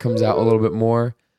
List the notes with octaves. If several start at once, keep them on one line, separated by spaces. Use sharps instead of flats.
B4
C#5
B4
F#4
A4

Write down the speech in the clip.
comes out a little bit more.